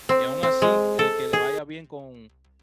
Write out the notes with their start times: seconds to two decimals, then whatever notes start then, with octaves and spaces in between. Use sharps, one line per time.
0.09 C4
0.43 C4
0.62 G#3
0.99 A4
1.33 G#4